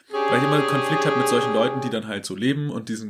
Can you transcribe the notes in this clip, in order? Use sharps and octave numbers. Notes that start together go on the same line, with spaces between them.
C#4 D4 G4 G#4